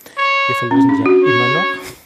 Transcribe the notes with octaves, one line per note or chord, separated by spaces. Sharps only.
C#5
C#4
D4
F#4
C#5